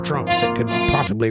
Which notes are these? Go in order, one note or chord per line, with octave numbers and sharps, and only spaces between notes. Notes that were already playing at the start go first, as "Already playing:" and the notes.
Already playing: F#2 F3 A#3
G#1
F4
A#3
F#2 F4